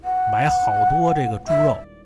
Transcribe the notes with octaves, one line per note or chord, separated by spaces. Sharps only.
F#5
E5